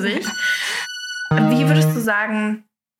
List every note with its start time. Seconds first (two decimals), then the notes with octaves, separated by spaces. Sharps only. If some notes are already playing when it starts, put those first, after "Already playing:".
0.25 F#6
1.31 D#3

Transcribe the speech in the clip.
sich. Wie würdest du sagen,